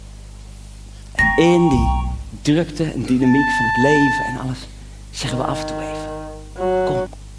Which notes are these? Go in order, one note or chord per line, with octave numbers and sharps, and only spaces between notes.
B3 C#4 G5 A#5 C#6 A#6
B1 A2
A5
D#3
F#3